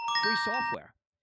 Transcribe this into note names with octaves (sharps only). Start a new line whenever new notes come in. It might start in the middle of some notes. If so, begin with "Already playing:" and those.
Already playing: A#5
D6
A#6
G6
G6
A#5